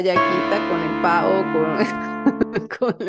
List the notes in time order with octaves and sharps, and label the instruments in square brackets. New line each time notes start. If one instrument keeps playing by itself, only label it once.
[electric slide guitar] A3 D4 E5 [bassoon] E4 [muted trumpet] F4 [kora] C#5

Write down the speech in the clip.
yaquita con el pavo, con, con